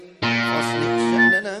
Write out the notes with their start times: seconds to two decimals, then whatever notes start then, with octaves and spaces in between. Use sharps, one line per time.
0.24 A#2
1.18 A6